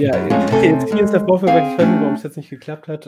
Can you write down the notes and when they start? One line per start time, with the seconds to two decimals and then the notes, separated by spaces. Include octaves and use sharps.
0.13 F#2 B4
0.30 F2 G#3 A3 C#4 F4
0.50 C3 C4 C#4 A4 G#5
0.91 G3 G#3
1.47 C4 G#4 F5 G5
1.79 G3 A3 C#4 D4 G4